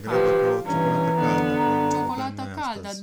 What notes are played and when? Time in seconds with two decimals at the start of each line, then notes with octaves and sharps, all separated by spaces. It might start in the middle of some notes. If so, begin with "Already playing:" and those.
0.11 F3 G4 B4
0.66 G2 E3 C#4 A#5
1.19 D3 B3
1.57 A#5